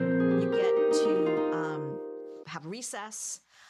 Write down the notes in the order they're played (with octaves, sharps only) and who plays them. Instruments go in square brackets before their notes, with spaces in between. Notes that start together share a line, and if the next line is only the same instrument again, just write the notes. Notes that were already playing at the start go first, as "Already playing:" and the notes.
Already playing: [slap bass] A#2 F3 C4 [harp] A#4 C5
[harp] G#4
G4
G4
A#4
G4
D#4
D#4
D#4
D#4
F4
D#4